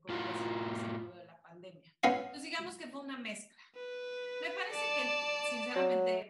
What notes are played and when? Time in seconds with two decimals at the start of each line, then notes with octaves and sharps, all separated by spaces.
0.09 A2 F4 F#4
2.04 B3 C#4 C#5 F5
3.76 B4
4.71 D5 A5
5.76 F#3